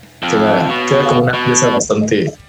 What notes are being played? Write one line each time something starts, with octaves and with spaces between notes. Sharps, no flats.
F2
B2
B2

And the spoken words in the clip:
queda, queda como una pieza bastante,